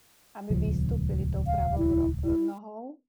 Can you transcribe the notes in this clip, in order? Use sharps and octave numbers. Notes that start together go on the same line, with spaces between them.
D#1 C#2 F3
F5
E4
E4